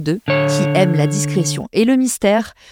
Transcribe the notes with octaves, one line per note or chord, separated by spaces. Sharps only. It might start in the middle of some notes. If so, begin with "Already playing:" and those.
D3 C#5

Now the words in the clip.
2, qui aime la discrétion et le mystère,